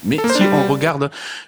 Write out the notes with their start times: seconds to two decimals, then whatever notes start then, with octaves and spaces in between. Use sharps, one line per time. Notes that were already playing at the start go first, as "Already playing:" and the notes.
0.18 A4
0.24 A#3
0.30 C5
0.35 D4
0.41 G3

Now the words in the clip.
Mais si on regarde